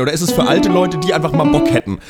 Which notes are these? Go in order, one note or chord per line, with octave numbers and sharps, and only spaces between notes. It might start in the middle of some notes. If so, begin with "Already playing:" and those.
B3
B3
E4
D4
F#4
C#4
D4
E4